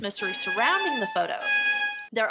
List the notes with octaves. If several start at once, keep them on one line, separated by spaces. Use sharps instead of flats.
G#5
A5
G#5